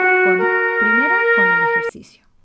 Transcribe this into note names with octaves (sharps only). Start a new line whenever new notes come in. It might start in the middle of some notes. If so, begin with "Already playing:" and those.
Already playing: F#4
A#4